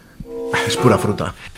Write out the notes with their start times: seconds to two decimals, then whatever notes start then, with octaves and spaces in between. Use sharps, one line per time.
0.25 C4 E4 A#4
0.77 F3 F#4 A4